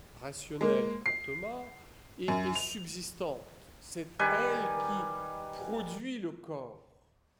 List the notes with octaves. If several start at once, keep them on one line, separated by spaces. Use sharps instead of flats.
G#3 A#3
C7
F#2
F7
D#3 G3 B4 G#5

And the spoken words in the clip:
rationnelle pour Thomas est, subsistante. C'est elle qui produit le corps.